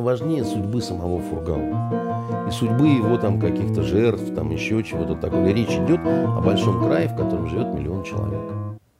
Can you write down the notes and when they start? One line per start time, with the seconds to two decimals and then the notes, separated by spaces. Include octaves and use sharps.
0.20 E3
0.39 G3 A#3 D#4
0.58 E3
0.77 G3 A#3 D#4
0.97 E3
1.15 G3 A#3 D#4
1.34 E3
1.52 G3 A#3 D#4
1.71 A#2
1.91 F3 A#3
2.09 A#2
2.28 F3 A#3
2.47 A#2
2.65 F3 A#3
2.85 A#2
3.02 F3 A#3
3.22 A2
3.41 F#3 B3 D#4
3.60 A2
3.78 F#3 B3 D#4
3.98 A2
4.16 F#3 B3 D#4
4.34 A2
4.53 F#3 B3 D#4
4.73 E2
4.91 C#3 F#3 B3 E4
5.11 E2
5.29 C#3 F#3 B3 E4
5.47 E2
5.67 C#3 F#3 B3 E4
5.86 E2
6.04 C#3 F#3 B3 E4
6.23 A#2
6.42 F#3 A#3 C#4 E4
6.61 A#2
6.80 F#3 A#3 C#4 E4
6.99 A#2
7.17 F#3 A#3 C#4 E4
7.36 A#2
7.55 F#3 A#3 C#4 E4
7.74 G#2
7.92 E3 G#3 C4
8.11 G#2
8.31 E3 G#3 C4
8.49 G#2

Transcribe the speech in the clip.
важнее судьбы самого Фургала. И судьбы его там каких-то жертв, там еще чего-то такого. Речь идет о большом крае, в котором живет миллион человек.